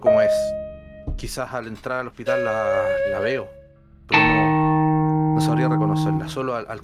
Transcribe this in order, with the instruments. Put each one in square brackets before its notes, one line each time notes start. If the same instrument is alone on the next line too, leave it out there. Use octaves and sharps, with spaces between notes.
[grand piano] D#5
[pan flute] C#5
[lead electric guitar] D#3 A5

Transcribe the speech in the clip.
cómo es. Quizás al entrar al hospital la, la veo, pero no, no sabría reconocerla. Solo al,